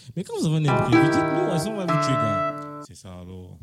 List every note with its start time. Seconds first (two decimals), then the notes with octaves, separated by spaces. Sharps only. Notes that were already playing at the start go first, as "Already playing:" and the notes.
0.68 B2 E3 G3 G#3
0.92 D#3 E4 G4
1.88 D3 E5